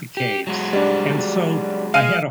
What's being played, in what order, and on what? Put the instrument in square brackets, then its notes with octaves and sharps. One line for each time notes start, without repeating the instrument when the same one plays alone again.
[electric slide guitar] G4
F#3 G#3 F#4
[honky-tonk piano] G3 D4
[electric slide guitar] G#3 [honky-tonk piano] F5 D#7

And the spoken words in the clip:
the caves. And so I had a